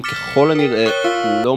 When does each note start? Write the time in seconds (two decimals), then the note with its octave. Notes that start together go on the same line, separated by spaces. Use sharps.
0.04 D6 F6 A6 B6 C#7 E7
0.55 A#4 G5
0.86 A#4 C#5 C#6 F#6 G7
1.04 F4 C#6 E6 B6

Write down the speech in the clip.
ככל הנראה לא